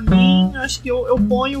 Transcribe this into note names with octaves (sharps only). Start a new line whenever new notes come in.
E3
F#3
G#3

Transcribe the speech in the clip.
mim, acho que eu, eu ponho